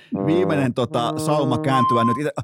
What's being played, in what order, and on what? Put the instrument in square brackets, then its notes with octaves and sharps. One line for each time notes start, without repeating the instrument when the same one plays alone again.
[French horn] G2
D#3
[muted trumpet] C6